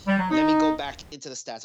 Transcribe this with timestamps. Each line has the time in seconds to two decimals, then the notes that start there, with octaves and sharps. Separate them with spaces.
0.07 G3
0.19 F#3
0.31 D#4